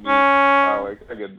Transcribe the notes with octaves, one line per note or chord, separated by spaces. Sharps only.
C#4